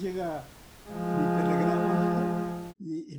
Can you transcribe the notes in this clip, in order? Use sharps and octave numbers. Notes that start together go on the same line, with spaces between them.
F3 G#3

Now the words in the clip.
llega mi telegrama y,